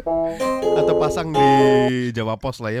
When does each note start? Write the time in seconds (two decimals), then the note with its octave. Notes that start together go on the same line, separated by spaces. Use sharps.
0.07 E3
0.40 C4 C5 D#5 G5
0.62 F2 G#4
1.34 G#2 C#3 F4 G#4
1.59 G#3